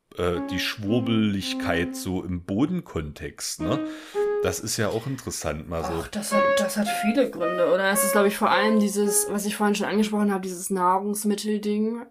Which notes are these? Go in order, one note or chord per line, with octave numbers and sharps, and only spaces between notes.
C#4
C4
C4
D#4
G#4
C#5
F5
D#5
C#5
C5
G#4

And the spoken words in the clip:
äh, die Schwurbeligkeit so im Bodenkontext, ne? Das ist ja auch interessant, mal so. Ach, das hat, das hat viele Gründe, oder? Es ist, glaube ich, vor allem dieses, was ich vorhin schon angesprochen habe, dieses Nahrungsmittelding.